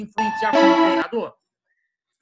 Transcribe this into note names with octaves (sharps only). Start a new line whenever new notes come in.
A5
C#4 E4 B5